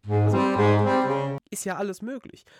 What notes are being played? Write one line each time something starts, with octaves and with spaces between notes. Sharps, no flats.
G#2
G3 C4
G#2
G3 C4
C#3